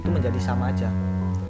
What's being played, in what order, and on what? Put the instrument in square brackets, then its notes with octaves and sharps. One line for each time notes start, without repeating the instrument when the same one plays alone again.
[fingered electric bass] F#2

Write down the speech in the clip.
itu menjadi sama aja.